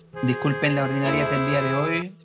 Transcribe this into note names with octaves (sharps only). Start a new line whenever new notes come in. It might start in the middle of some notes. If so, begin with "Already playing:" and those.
G#4 C5
E4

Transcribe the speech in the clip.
Disculpen la ordinariedad Vamos. del día de hoy